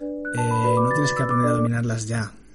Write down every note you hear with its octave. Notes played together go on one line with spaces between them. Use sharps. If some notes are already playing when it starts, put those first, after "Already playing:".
Already playing: D4 B4 D5
F#6
A5
B5
F#4 B4 D5 B5
D6
A6
A6
E6
D6
D4 A4 D5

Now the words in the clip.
Eh, no tienes que aprender a dominarlas ya.